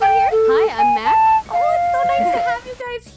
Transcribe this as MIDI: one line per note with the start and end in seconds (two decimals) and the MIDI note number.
0.01 0.28 79
0.32 0.66 69
0.78 0.96 80
1.05 1.37 81
1.53 2.53 77